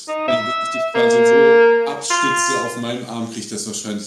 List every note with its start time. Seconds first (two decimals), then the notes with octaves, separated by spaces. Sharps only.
0.08 D#4
0.28 E5
0.95 A#3
2.10 F4